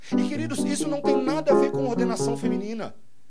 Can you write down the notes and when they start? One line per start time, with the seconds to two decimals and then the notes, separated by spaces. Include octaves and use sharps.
0.11 G3 B3 D4
0.35 A#2
0.58 G3 B3 D4
0.80 D#3
1.04 G#3 C#4 F4 G#4
1.27 D#3
1.50 G#3 C#4 F4 G#4
1.73 C#3
1.96 F#3 B3
2.19 C#3
2.42 F#3 B3